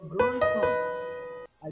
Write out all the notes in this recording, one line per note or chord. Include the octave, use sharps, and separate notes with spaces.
B4
D#5
B4